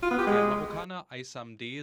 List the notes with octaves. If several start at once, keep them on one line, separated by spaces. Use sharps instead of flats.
F4
B3
G4
G#3